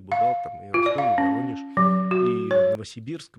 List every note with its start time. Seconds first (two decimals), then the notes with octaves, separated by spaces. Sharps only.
0.12 F5
0.74 F4
0.86 D5
0.98 F5
1.18 C#4
1.77 F#3
2.11 F#4
2.51 C#5